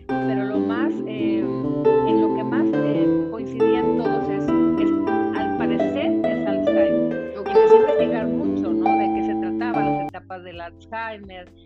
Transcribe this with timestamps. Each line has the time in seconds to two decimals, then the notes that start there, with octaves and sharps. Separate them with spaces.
0.09 C3 G4
0.54 G2
0.75 A2
0.92 A2
0.97 C3
1.19 A2
1.41 C3
1.63 D3
1.85 C3 A4
2.07 A2
2.28 C3
2.51 A2
2.72 D3 C5
2.94 E3
3.38 C3
3.60 A2 A4
3.82 E2
4.05 D3 G4
4.20 C3
4.26 D3
4.48 E2 E4
4.77 G2 E4
5.06 A2 G4
5.35 G2 G4
5.58 E2
5.79 G2 E5
6.02 A2
6.23 E2 E5
6.46 G2
6.67 A2 D5
6.89 E2
7.11 C5
7.46 G4
7.55 A4
7.70 A4
7.80 C5
7.88 D5
7.98 E2 E5
8.20 E2
8.43 G2
8.65 A2
8.86 G5
9.74 D3 G5